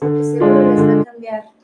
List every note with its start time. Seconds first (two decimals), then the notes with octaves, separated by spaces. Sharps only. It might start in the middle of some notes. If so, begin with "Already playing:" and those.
0.02 D3
0.40 G#3 D4 F4
0.78 D3